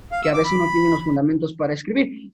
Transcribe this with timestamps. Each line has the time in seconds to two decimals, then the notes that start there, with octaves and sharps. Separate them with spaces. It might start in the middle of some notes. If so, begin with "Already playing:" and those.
0.12 F5
0.23 E6
0.34 D6
0.45 B5